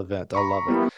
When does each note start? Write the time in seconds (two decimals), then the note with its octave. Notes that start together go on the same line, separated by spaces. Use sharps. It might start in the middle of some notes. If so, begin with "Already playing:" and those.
0.35 A#5 B5 C#6
0.68 G3 A#3 B3 E4 G4